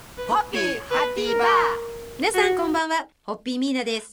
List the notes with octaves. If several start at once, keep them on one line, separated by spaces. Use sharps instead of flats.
B4
C#5
B4
A#4
F#4